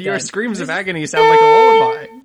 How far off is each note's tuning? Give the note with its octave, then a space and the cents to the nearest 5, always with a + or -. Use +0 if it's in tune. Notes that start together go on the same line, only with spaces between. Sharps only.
A4 +35